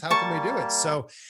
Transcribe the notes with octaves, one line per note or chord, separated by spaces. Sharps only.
G3 A#3 A5 C#6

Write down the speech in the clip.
How can we do it? So